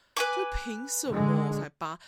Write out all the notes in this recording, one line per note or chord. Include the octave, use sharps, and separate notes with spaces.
B4 G#5 D6
D3 G#3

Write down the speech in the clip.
就是凭什么才八？